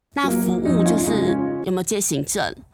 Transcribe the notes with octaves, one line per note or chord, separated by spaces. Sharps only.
F#3 A#3
F2 D#4
D#4
C#4 F4
C#3 G#3 D#4
C#4 F4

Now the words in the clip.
那服务就是有没有接行政，